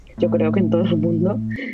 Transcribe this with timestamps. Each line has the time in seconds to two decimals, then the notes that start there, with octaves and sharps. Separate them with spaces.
0.18 A2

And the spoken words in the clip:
yo creo que en todo el mundo,